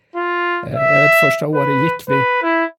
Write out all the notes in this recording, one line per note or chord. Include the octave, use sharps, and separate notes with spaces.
F4
E5
B4
B4
E4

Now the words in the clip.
Eh, jag vet första året gick vi